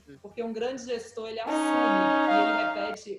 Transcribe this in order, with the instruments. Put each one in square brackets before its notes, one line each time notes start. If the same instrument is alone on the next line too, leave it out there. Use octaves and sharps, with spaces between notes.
[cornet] C#4 [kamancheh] D#4
[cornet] F5